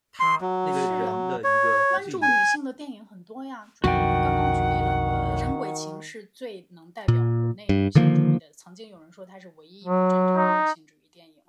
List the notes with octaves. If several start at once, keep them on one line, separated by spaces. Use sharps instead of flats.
C6
F#3
C#5
G#5
B1 F2 D3 D#3 F#4 F#5 G5
A#2
G2
D3 D#3 F3 A#3
F#3
D#4